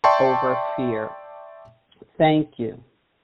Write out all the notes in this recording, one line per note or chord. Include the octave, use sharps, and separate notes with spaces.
D5 E5 G5 A5 C6 C#6